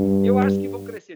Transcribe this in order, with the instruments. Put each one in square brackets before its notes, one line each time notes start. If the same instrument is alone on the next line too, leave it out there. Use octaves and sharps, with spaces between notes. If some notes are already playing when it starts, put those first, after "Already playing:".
Already playing: [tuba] G2